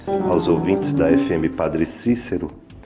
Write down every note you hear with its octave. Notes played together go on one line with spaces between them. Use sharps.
G3 G4
F#3 F#4
F3 F4
E3 E4
F#3 F#4
G3 G4
D3 D4
C#3 C#4
C3 C4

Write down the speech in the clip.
aos ouvintes da FM Padre Cícero,